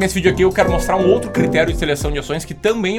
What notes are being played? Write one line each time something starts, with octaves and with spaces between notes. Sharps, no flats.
D2 C#3 F#3
B2 F#3 B3 C#5
G2 E3 B3 D5
E2 C#3 G3 B3